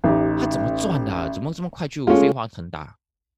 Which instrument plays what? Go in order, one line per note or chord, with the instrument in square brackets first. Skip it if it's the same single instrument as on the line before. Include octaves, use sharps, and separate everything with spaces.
[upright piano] A1 D#4 G4
[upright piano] G#3 A3 [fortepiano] C#4 F4